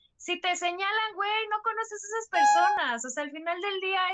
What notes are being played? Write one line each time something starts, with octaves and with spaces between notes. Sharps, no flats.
G#5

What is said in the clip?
Si te señalan, güey, no conoces a esas personas, o sea, al final del día